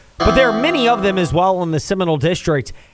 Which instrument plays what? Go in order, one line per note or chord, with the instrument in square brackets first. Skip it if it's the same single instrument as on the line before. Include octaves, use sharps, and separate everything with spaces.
[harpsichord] E3 B3 C4